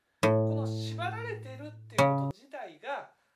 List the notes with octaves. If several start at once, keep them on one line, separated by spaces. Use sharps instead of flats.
A2
C#3